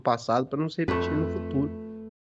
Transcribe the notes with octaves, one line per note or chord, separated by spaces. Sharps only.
F2 A3 B4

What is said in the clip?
passado para não se repetir no futuro.